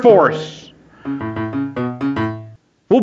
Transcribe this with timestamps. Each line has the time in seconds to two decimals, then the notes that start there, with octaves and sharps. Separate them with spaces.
0.09 D#3
1.05 C#3
1.20 A2
1.36 A2
1.53 C#3
1.76 B2
2.01 C#3
2.16 A2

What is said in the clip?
Force. We'll